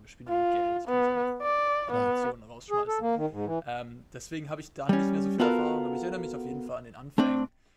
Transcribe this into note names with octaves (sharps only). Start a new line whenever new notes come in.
F4
B3
D5
B3
G#4
A4
A#3
D#3
G#2
E3
G3 C#4
B3 F4 F#4 A4 A#4 F5
A3 C4 D4